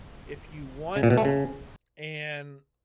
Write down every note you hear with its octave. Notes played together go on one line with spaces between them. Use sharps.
C#3
A#2
B2
A3
C#3